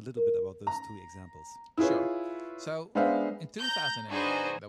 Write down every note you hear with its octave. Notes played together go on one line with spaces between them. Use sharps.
A#4
A#5
E4 F4 G#4 B4 C#5
G#3 B3 D4 C5 E5 F5
A#5 G6
D4 D#4 F#4 G#4 B4 C5